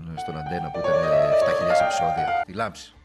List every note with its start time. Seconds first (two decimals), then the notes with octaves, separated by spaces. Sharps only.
0.17 F#5
0.46 G5
0.74 D5
0.84 C#5
0.93 D5
1.03 D#5
1.13 E5
1.22 D#5
1.32 D5
1.42 C#5
1.51 D5
1.61 D#5
1.70 F5
1.80 G5
2.17 F#5
2.28 F5